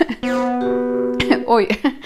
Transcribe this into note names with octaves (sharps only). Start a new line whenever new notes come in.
B3 C5
F#4 G4 B4